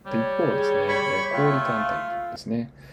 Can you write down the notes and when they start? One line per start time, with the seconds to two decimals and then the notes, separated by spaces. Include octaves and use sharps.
0.06 G3 C#5
0.41 G#4
0.88 B5 C#6
1.33 A3 F4 G5
1.70 F5